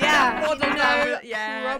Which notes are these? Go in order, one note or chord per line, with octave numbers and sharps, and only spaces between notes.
G3 B3 E4 F#4 G#4
A#3 C4 D4 G4 G#4
A#3 B4 F#5 B5 F6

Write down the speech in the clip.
Yeah, Waddle no down yeah.